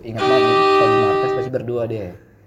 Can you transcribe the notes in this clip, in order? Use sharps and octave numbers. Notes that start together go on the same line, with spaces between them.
D#4 G4